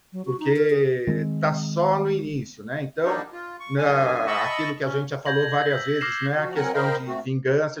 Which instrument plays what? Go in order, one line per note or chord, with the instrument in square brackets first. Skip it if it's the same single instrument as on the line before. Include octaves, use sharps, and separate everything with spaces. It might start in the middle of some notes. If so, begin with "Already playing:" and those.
[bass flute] F#3
F#4
D#4
A#4
G#4
[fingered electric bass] D#3 G#3 A3 C4
[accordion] F3 G3 A#3 D4 D#4
F4
C#6
F#2 D4 G#5
D#5 E5 A5 B5 C#6 E6
C#4
[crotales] G6 G#6 A#6 F#7
G#6
E6 G6 B6
D6 F6 A#6 C7 E7
[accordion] F3 F#4
F#3 C4 A#4 F#5 G#5 F#6
A#4 C5 D#5 F5 G5 B5
A3 C4 F#4